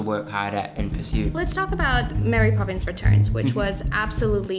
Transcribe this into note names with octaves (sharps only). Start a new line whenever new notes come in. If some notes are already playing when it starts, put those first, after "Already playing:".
Already playing: D#3
D#3
D#3
E3
D#3
D#3
E3
D#3
E3
D#3
C#3
D#3
G#2
G#2
E2
E2
F#2
G#2
A2
E3
D#3
C#3
D#3
D#3
B2
A2